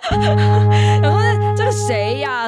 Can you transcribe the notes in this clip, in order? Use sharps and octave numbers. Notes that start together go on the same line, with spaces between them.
G#2 G#4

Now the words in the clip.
有时候这这个谁呀？